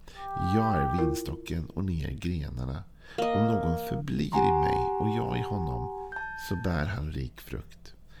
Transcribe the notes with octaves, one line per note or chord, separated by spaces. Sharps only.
G4
E4 F4 A#4
A#3 D#5
G4 F#5 G#5 A#5 C6
A5 G6